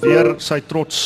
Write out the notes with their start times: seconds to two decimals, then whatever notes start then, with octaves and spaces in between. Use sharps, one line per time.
0.03 A#4
0.07 F4
0.11 D5